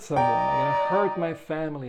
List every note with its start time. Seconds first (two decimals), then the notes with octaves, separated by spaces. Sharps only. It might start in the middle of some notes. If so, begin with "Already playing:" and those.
0.16 D5 D#5 G5 A#5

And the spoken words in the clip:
someone. I'm going to hurt my family.